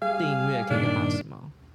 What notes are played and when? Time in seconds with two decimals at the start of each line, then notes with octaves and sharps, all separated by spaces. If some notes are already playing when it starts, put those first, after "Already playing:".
0.02 G3 G#4 F5
0.70 G2 A#2 D#3 D4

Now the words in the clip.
订阅 KK Bus 吗？